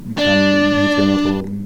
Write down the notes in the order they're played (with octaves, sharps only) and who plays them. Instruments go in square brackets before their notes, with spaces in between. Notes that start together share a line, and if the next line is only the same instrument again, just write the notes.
[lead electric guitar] D4 [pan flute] D5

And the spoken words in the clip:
tam hitujeme okolo